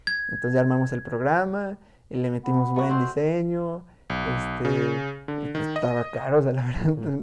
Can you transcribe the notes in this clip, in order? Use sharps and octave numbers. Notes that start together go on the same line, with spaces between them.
G#6
B3
A3 F#4
B2 C4 C5
B1
C#3
D3
D#3
D#5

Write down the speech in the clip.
Entonces ya armamos el programa, y le metimos buen diseño, este, pues estaba caro, o sea, la verdad,